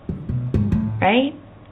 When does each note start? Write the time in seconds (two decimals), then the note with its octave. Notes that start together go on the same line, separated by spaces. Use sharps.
0.09 D3
0.29 B2
0.54 G#2
0.72 A2